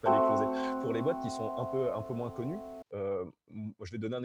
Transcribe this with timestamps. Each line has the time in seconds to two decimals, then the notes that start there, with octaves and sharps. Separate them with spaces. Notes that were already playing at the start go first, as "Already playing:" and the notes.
0.06 A3 C4 F#4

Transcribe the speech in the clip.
pas les closer. Pour les boîtes qui sont un peu, un peu moins connues, je vais donner un